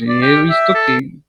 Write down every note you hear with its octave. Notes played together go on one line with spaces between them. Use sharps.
D5
G4
E5
A4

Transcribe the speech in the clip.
Y he visto que